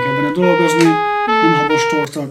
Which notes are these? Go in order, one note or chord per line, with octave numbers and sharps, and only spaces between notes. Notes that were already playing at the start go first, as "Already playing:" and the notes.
Already playing: B4
A#4
G#4
A4
A#4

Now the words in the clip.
kell benne dolgozni, mm. nem habos torta,